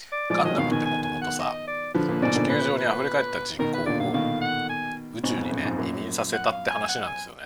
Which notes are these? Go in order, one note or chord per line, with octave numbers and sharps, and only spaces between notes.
D5
F3 G#3 D5
D#3 F#3 D#5
B2 D#3 F5
B2 D#3 G#5
G#5
G#5
F#5
D#5
D5
D3 F3 B4
A#2 D3
G#2 B2 D5
A#2 D3
B4
B4
B2 D#3 A#4
B4
A#2 D3 D5
A#2 D3 F5
B2 D#3 F5
F#5
G#5
G#2 B2
F2
F#2
F2 G#2
F#2 A#2
F#5
F5
G#5
F#5
G#5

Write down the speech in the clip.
ガンダムってもともとさその地球上にあふれ返った人口を宇宙にね移民させたって話なんですよね。